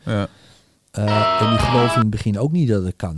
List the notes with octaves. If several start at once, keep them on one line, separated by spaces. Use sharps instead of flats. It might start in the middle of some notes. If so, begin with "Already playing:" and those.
A#4 E5
D#5
G#3 A#3
E4